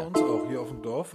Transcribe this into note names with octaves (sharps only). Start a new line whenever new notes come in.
D#4 F4 A4 E5 C6